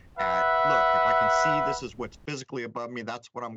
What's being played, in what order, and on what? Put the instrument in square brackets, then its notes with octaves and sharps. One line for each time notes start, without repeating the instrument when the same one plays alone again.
[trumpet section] B4 E5 F#5